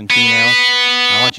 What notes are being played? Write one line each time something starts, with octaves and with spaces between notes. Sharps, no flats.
B3